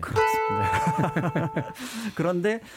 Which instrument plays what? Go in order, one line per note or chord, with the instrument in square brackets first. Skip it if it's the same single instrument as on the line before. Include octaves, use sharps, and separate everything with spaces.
[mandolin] A4 B4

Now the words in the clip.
그렇습니다. 네. 그런데